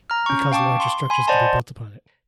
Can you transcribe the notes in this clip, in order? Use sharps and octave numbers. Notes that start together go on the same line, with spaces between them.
A#5 F6
C#4 C#6
F5 G5 A5 C#6 D6
C6
G#5 B5 C6
C5 D5 D#5 F#5 A5 C6